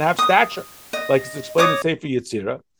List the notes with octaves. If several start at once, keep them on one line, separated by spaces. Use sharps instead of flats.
D#6
D#5
C#5 D#5 D6 D#6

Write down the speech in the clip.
have stature, like it's explained in Sefer Yetzirah.